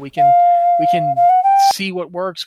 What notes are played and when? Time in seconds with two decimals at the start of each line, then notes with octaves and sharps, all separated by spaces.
0.18 F5
1.16 F5
1.29 F#5
1.43 G5